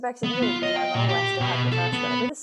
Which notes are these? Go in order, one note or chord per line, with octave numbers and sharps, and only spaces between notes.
B3
F4
D#5
G5
A#2
G4
B2
A4
B3